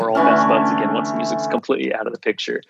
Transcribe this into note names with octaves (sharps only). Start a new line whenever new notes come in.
D3 E3 A3 C#4